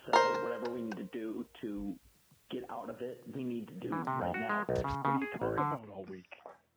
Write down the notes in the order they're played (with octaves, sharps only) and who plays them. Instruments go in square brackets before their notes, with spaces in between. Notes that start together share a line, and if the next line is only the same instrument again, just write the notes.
[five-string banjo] A#4 C5
[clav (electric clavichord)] E3
C3
F2
F#4
G#3
B1
C#3
C#3
G#4
A1
D3